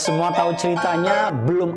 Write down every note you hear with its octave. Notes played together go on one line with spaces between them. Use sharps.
D5 A5
D5 E5 F5 A#5
G#5 A5 C#6 F6 G6
C#5 D5 G#5 E6 F6